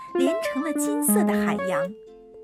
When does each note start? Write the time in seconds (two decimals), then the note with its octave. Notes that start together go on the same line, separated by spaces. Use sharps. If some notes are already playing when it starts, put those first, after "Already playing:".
0.15 F4
0.27 E5
0.45 D5
0.75 D4
1.08 G#3
1.27 G#3
1.59 C#5